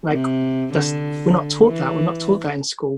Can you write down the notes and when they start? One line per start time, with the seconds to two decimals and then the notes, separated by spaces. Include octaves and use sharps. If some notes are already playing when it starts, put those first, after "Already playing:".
0.11 C3
0.73 D3
1.67 E3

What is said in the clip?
Like that's we're not taught that. We're not taught that in school.